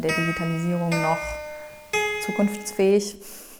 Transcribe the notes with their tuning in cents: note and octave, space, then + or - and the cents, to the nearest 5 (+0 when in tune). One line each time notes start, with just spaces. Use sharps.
D#4 +40
D4 +45
G#4 +20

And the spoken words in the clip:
der Digitalisierung noch zukunftsfähig?